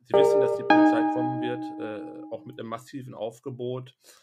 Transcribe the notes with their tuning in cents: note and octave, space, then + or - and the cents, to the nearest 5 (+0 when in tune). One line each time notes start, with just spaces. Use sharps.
G4 +45 A#4 -20 D5 +25
D#4 +0 G#5 -25